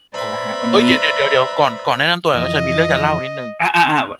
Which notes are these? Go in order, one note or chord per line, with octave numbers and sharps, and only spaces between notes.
B4 C5 D5 E5 A#5 B5
F2 E3 D#5